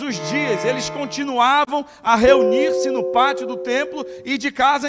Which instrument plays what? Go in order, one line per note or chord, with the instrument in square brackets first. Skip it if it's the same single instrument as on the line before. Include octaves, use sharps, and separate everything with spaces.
[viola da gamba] D#3 F4 A4
[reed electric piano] F#4 C5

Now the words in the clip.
os dias eles continuavam a reunir-se no pátio do templo e de casa